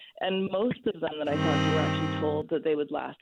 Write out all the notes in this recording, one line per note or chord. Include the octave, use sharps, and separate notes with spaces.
G2 D#3 C4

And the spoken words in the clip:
and most of them that I talked to were actually told that they would last